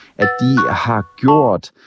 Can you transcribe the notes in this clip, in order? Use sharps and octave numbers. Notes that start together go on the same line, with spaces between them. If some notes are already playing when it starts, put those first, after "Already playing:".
B4 F#5 E6 A6
C#6 F#6
A5 C#6